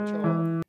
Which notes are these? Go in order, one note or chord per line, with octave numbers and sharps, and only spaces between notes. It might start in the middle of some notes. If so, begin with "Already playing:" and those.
Already playing: G#3
E3